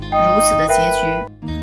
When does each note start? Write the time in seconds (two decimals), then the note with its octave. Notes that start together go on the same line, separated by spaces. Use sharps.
0.12 D#4 G5
0.69 A#4 B4 E5 G5